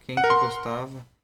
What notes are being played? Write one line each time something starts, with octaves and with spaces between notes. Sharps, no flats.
F#5
A#4
C6